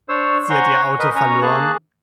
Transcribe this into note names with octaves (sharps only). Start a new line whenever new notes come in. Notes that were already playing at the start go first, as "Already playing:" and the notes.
D4 C5 C#5 E6
C5 C#5 F#5 G#5 A#5 C6
A#4 B4 D#5
C#4 C#5 G#5 A#5
A#3 G#4 A5 F#6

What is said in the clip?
sie hat ihr Auto verloren.